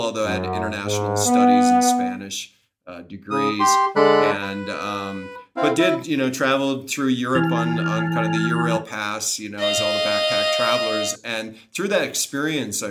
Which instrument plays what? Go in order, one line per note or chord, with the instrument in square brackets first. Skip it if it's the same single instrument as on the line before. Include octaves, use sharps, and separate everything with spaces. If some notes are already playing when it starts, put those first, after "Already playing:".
[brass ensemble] F#2
G#2
B3
[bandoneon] C#3 D#6
G4 C6
D3 G#3 A4 D5 B5 F#6
B4
C4 E4 F5
E4
[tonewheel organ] E3 G#5 A5 F6
[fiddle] D#5 F5